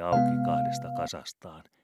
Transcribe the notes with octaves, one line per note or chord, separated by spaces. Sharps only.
C3 G#3 B3 F5